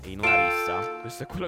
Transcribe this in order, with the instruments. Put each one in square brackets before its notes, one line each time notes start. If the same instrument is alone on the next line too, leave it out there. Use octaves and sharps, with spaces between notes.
[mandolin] F4 G5 [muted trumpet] A4 [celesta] D7 E7